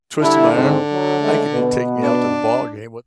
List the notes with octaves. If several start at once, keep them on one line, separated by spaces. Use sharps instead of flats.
D3 G3 E4
G#2 C4
F#3
C#3 G#3 A3
B2 B3
D4